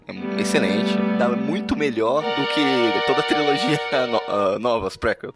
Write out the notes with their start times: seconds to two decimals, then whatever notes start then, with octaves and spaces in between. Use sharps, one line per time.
0.17 G3 A3 B3
2.20 A#4 D5 F#5